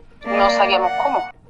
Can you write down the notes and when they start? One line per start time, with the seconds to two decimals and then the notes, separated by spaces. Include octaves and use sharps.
0.24 A#3 D5
0.83 F#5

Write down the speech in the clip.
no sabíamos cómo.